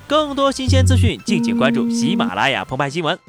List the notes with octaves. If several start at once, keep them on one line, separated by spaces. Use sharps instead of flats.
F#2
A#3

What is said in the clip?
更多新鲜资讯，敬请关注喜马拉雅澎湃新闻。